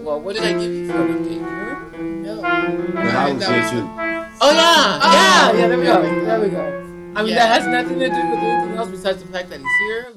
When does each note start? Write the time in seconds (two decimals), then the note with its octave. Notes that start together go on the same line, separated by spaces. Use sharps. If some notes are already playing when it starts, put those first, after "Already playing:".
Already playing: A#3
0.38 F3 E4
0.89 E3 F4
1.41 F#4
1.93 E3
2.44 E3 F4
2.61 F3
2.79 F#3
2.96 G3 E4
3.21 A#3
3.47 A3 E4
3.98 E4
4.50 G#3 A#4
4.76 G#3
5.01 G3 B4
5.28 F#3
5.53 F3 C5
5.79 E3
6.04 F3 C5
6.56 C#5
7.59 E3 F#5
7.85 F3
8.11 E3 G#5
8.36 F3
8.62 F#3
9.66 B5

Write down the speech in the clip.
Well, what did I give you for an update? Do you remember? No. That I was that here was too. Oh yeah, oh, yeah, yeah. There we, there go. we go. There we go. I mean, yeah. that has nothing to do with anything else besides the fact that he's here,